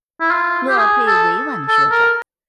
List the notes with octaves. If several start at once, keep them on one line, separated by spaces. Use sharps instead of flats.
E4
F4
G4
G#4
A4
A4
A#4